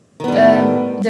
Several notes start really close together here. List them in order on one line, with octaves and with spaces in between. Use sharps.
D#3 B3 G3 A2